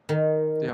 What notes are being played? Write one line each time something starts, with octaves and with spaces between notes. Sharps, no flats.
D#3